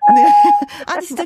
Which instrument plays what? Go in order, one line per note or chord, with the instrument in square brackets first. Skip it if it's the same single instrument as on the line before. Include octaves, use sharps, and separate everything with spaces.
[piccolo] G#5